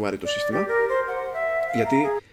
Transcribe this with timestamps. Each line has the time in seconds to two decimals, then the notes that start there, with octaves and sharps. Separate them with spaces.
0.25 D5
0.52 G4
0.68 A#4
0.89 C5
1.08 F#5
1.34 E5
1.68 F5
1.86 A#5
2.04 G#4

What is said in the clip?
βαρύ το σύστημα. Γιατί